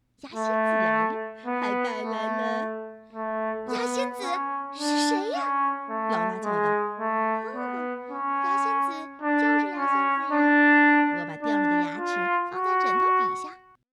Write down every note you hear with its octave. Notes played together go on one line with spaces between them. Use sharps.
A3
B3
A3
A3
B3
C#4
D4
C#4
A3
G#3
A3
B3
C#4
D4
C#4
D4
D4
F4
F#4